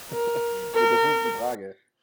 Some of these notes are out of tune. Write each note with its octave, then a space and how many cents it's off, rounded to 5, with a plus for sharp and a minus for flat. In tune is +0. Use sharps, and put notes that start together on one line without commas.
A#4 +15
A#4 -30